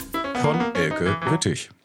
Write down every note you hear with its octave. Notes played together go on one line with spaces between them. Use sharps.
E4
C#4
B3
A#3
B3
A#3
C#4
D#4
E3
E3
F#3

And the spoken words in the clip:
Von Elke Wittig.